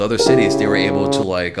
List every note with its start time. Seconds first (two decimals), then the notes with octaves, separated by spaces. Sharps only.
0.19 A#4
0.26 C#3 E4 G4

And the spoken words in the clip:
other cities, they were able to like